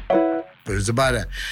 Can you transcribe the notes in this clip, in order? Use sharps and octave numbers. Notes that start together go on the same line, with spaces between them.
E4 B4 C#5 E5 F#5